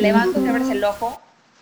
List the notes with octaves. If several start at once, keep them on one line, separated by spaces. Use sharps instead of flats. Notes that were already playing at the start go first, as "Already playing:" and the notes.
A3
F#4
C4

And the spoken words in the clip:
levantas y abres el ojo,